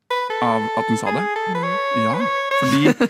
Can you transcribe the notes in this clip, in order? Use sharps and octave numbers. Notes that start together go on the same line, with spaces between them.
B4
A4
G#4
A4
B4
C#5
B4
C#5
C#5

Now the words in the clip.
av at hun sa det? Ja. Fordi